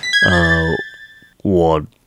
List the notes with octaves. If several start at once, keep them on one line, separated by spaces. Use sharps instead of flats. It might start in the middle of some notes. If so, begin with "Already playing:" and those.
B6
G#6
G6
A6
A6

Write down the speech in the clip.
呃，我